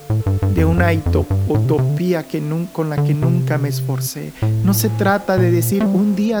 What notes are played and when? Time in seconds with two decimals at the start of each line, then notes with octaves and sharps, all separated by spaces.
0.10 A2
0.26 G2
0.42 G2
0.58 F2
0.77 F2
0.82 G2
1.06 F2
1.30 G2
1.54 A2
1.65 C3
1.78 C3
1.89 D3
2.98 D3
3.22 C3
4.42 A2
5.38 A#2
5.80 A3
5.86 G3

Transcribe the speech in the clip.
de una utopía con la que nunca me esforcé. No se trata de decir un día